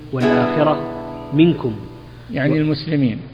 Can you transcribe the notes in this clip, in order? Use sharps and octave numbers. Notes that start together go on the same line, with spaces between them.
D3 G3 B3 E4 G#4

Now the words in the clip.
والآخرة منكم. يعني و... المسلمين.